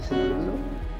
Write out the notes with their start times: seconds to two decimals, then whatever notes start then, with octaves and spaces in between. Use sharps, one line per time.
0.10 D3 G#3 C#4 F#4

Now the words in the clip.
seguirlo.